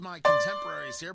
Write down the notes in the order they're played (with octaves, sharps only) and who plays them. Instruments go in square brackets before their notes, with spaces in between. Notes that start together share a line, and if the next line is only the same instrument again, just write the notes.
[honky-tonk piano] D5 C6 A6